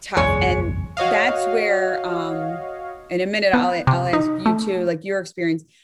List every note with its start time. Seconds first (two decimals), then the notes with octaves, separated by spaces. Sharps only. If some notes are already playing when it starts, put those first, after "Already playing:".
0.17 F#1 B1 E2 G#3 C#5
0.97 F#4 C#5 D#5 F5
3.53 B3
3.87 C3
4.13 D#4
4.46 A3